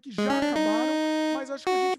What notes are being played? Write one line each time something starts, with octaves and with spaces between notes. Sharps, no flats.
G#3
C#4
D4
D#4
F#4